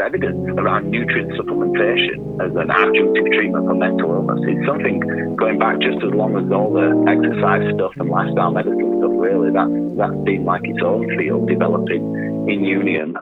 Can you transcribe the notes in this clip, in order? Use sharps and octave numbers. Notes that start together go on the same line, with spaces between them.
F2 C#3 F#3
E2 C3 E3 G3
D3 G3 C4 F4
D2 C3 D#3 G#3
G3 C4 E4 A4
F#3 A3 C#4
D3 F3 A#3
G#2 E3 G#3 B3
F3 A3 D4 F#4
C#3 F#3 B3
A#2 G3 A#3 D#4 G4
G#2 D#3 G#3
C#3 E3 A3
G3 A#3 D4 F4 G#4
F3 A#3 D4
D2 D3 G3 A#3
A2 F3 A#3
A#2 F#3 A3
A2 E3 A3 C#4
A#2 F#3 A#3 D#4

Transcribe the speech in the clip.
evidence around nutrient supplementation as an adjunctive treatment for mental illness is something going back just as long as all the exercise stuff and lifestyle medicine stuff, really, that's, that's been like its own field developing in union